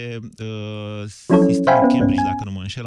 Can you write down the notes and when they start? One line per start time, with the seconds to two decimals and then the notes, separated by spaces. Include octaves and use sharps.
1.30 F3 F#3 C#4 E4 A4 C#5
1.42 C#4
1.67 C5 E5 F5 G5 G#5 B5
1.82 B3 C#4
1.99 C2 G#2 B3 C#4
2.18 G#5